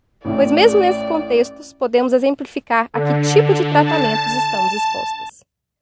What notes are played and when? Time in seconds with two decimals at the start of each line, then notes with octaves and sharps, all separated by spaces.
0.25 A1 A2 D5
2.94 D3
3.85 A5